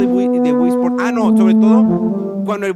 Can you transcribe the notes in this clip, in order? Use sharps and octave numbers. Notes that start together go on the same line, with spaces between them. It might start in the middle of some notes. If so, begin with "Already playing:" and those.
Already playing: B3
A3
F3
A3
G3